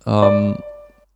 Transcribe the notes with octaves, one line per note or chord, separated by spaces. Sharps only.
D5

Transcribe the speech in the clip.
Ähm,